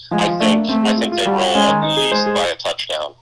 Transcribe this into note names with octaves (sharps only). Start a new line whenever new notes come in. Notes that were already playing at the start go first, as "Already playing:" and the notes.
F3 G#3
F3
A3 D4
A#3
A3 C4
G#3
F4
F4
G3 F#4
F#4
G#3 C#4
D#3
D#4
G#4
G#3 C5
G#4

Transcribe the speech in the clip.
I think I think they roll at least by a touchdown.